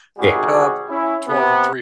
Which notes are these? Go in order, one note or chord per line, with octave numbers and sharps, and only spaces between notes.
G#1 C3 G3 F#4 G#4
C#4 E4
C3 B3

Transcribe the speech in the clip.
Yeah. Dub, 12 and 3